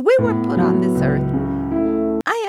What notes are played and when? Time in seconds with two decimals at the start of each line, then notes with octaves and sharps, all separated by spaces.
0.19 A2 B3
0.57 F#3
0.95 C#2
1.33 C#3
1.71 A3 E4